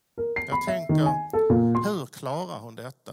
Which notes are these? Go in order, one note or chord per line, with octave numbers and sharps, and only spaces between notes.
A#4
C7
B5
E5
D#3
G#5
A4
A#2
C6